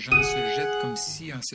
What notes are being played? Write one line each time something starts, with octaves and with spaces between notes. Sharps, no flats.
G#4 F#5 D#6